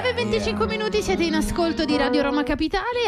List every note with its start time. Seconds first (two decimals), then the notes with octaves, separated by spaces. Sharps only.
0.16 G#3
0.60 F#3
1.02 G#3
1.45 A#3
1.88 B3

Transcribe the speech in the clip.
9.25 minuti siete in ascolto di Radio Roma Capitale